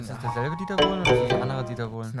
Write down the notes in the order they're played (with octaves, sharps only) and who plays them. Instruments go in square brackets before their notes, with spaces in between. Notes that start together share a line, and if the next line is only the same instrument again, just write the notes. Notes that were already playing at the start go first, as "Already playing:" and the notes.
[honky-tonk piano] G#5 A#5 C#6
[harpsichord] D3 E4
[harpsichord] B2 F#5 D6 [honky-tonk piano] D#4 A4 B4
[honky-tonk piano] G3 F4 D#5 [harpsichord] G4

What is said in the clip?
Ist das Na, derselbe Dieter Bohlen oder ist das nee. ein anderer Dieter Das ist Bohlen?